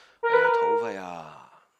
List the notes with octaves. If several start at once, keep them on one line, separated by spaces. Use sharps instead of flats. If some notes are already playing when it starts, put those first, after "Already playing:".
A#4
B4
A#4